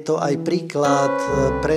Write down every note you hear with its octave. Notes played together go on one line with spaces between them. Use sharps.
E3
C#4 B4 C5
C2 D3 C4 A4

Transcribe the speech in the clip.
to aj príklad e, pre